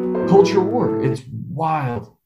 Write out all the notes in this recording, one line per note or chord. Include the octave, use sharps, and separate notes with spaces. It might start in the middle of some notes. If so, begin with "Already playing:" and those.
Already playing: F#3 B3
C5
A2
B4
A2
A2 A4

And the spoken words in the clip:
Culture war. It's wild.